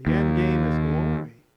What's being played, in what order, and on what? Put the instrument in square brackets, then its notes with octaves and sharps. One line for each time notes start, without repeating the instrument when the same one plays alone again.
[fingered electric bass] D#2